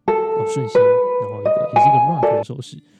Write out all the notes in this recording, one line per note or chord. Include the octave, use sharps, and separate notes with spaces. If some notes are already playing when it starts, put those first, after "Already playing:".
A4
B4
D#5
G#5
A4 D5